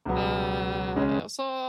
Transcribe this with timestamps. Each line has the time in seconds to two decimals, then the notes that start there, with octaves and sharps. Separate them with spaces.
0.06 C#2 B2 F#3 B3
0.96 C#3 G#3 C#4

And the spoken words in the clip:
Eh, Så